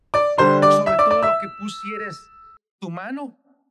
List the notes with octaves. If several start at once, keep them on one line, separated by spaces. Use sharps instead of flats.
D5 D6
D3 G3 D4 C5 C6
D5 D6
E5 E6
D5 D6
D5 D6
E5 E6